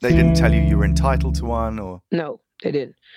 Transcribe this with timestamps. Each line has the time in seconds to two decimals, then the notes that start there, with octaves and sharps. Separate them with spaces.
0.10 C#2 E3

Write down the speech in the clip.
They didn't tell you you were entitled to one, or No, They didn't.